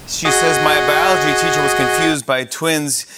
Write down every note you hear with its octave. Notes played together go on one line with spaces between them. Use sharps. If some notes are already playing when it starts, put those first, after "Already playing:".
F#4 G#4 D#5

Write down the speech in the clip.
She says, My biology teacher was confused by twins.